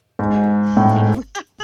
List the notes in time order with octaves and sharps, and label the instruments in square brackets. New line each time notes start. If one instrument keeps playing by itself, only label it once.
[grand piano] G#2
A2